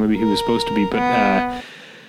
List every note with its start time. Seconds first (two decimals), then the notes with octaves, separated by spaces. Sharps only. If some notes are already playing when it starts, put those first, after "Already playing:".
0.19 A#4
0.95 B3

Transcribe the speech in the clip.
Maybe he was supposed to be, but uh,